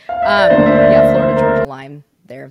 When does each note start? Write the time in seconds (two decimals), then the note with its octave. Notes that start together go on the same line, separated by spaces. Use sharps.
0.09 F5
0.22 E5
0.37 D5
0.50 D2 D3 F3 A#3 D4 C5
0.66 E5
0.71 D5
0.93 E5
1.15 C5
1.36 A#4